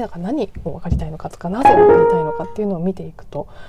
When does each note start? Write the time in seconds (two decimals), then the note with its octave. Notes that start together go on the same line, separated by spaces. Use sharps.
1.65 G#5
1.77 G#4
1.89 A#4